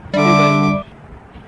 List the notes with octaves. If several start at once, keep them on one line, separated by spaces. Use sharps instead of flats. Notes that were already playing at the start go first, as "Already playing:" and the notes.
D3 G3 E5 D6